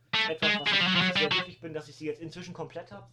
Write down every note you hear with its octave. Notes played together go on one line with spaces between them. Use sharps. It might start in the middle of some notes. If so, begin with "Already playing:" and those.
A3
G#3
G#3
G3
F3
F#3
F3
F#3
G3
F#3